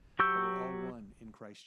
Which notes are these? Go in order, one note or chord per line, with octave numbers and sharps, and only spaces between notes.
F#3 G4 C#6 E6 G6